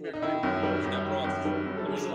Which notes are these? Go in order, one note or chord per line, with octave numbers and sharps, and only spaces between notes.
D#4
D#3 E4
F#2
G3
F#2
D#3
F#2
G3
F#2
A4
D3 G#4